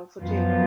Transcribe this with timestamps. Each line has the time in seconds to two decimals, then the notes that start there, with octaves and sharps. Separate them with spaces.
0.18 F#2 F3 B3 F4